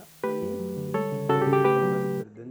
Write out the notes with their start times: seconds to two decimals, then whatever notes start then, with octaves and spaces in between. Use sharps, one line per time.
0.24 A3 G4 B4
0.41 F#2
0.59 F#3
0.77 D3
0.94 G3 A4 C#5
1.12 C#3
1.29 C#3 F#4 A4
1.42 G4
1.47 C#3
1.53 G4
1.64 A3 G4 B4
1.83 F#3